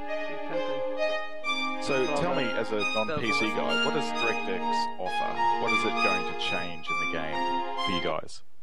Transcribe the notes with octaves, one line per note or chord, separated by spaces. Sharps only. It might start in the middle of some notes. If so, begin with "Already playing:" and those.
Already playing: D4 G#4
D#5
C5
D#5
C4 D#4 G#4 D6
D#6
F6
D#6
A#3 D#4 G#4 D6
F6
D#6
A#5
A#3 F4 G#4 G#5
A#5
D6
D#6
D#6
C4 F4 G#4 D6
A#5
C6